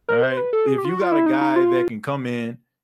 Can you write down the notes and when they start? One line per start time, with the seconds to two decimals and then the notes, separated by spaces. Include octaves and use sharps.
0.09 A#4
0.23 C5
0.37 B4
0.53 A4
0.67 G#4
0.78 G4
0.85 F4
0.89 F#4
1.01 F4
1.12 E4
1.26 D#4
1.41 D#4
1.56 F4